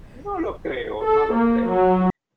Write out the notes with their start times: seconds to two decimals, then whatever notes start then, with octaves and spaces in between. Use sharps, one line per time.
1.02 A4
1.35 A#3
1.68 F#3